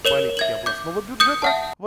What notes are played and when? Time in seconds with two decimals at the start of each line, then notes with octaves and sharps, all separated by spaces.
0.05 A#4 C#5 E7 G7
0.37 E5 G#6 F#7
0.66 D6 G6
1.20 D#6 G6 C#7
1.42 E5 F#5 A5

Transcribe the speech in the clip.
политике областного бюджета в